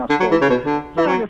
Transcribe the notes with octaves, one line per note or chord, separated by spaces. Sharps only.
D3
F#3
E3
C#3
B2
D3
E3
F#3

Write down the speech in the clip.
ascolto, far,